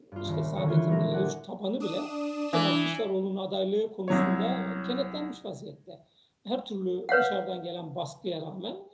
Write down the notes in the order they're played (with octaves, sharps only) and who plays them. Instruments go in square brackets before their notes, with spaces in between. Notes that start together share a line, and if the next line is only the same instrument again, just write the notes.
[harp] G2 F4
D#1 C#2
F1 D3 D#3 C#5 C#7
E3 F4 G#6
E1 A#1 D3 F3 C4 A#4
D5 F#5 G#5
[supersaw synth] D4 D#6 E7
[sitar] E3
[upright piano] C2 F#3 C#5
[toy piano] B4 C#5 F5 F#5